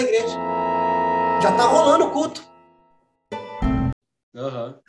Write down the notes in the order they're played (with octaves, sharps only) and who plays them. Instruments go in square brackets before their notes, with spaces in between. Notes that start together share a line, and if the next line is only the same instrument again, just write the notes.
[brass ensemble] F2 E3 A#3 E5 G#5 A#5
[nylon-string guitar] B4 D5 A5
[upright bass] A1 C3 [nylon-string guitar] A3 C4
[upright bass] E1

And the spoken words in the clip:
igreja. Já está rolando o culto. Uhum.